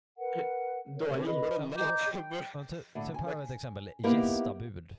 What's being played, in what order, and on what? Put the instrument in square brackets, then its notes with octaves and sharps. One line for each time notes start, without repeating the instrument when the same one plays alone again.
[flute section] A#4 B4 F#5
A#4 C#5
B4 D#5 B5
D#5 A#5 D6 G6
G5
[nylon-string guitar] A2 D3
G#5
A#3 B3 D#4 E4 G4 A#4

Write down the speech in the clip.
Då är det... blunda? Men typ, här har vi ett exempel, gästabud.